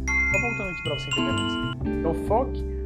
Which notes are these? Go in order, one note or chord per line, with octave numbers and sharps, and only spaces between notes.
A5 C#6 F6 C7
D#7
F#7
C6 F6 F7
F#7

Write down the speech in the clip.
Só voltando aqui para você entender mais. Então, foque,